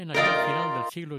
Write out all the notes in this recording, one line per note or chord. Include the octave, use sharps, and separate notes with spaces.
F4 A#4 D5 D#5 G5 A#5